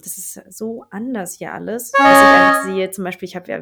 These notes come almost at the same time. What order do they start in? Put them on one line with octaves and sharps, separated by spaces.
C#5 C#4 D#5